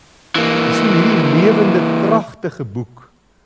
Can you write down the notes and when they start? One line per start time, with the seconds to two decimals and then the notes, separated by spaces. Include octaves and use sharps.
0.35 E3 A#3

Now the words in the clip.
Jy sien hierdie lewende kragtige boek.